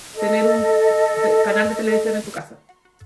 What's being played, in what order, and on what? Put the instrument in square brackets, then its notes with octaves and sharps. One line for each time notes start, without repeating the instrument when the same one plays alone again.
[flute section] A4 D#5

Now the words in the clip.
tener un canal de televisión en tu casa.